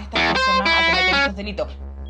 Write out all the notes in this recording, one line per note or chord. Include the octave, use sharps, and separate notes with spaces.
E2
C5
E4
F#4
C#4